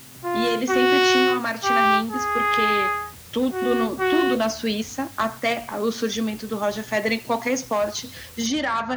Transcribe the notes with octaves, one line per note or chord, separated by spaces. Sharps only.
F4
F#4
G4
G#4
F#4
F#4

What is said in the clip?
E eles sempre tinham a Martina Hingis, porque tudo, no, tudo na Suíça, até o surgimento do Roger Federer em qualquer esporte, girava